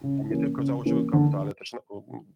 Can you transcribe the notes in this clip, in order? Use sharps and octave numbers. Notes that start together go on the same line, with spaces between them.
C#3
E3 A#3 C#4
C#3
E3 A#3 C#4
D3